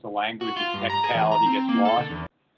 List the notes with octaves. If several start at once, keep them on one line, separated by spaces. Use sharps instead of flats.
F#4
F4
G2
A#5
G#4
E3
A#5
C4
A#3
A4
D3
E2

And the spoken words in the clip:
the language the technicality gets lost.